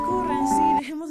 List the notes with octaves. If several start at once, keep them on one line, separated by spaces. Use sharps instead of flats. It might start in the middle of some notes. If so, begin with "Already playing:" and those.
Already playing: A3 D4 B5
B2
C#4 A5
G5
G3 A5
A5